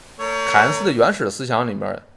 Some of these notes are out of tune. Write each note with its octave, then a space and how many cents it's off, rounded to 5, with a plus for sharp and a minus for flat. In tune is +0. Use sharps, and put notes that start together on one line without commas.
A3 +40 A#4 +0 C#5 +30